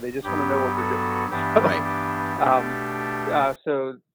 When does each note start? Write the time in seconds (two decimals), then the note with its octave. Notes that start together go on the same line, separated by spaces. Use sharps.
0.24 G2 F#3 B3 G4
0.76 F#4 A4
1.30 G2 E3 B3 D4 G4
1.84 G4
2.37 B2 A3 D4 G4